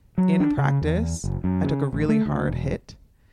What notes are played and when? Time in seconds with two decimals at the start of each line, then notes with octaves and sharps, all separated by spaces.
0.18 F#3
0.40 D4
0.58 C#3
0.82 E2
1.24 F#1
1.44 F#2
1.64 C#3
1.93 A1
2.09 A3
2.26 D2
2.49 E1